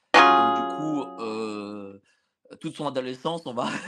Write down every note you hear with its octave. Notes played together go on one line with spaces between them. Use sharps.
F#3 C#4 F4 G#4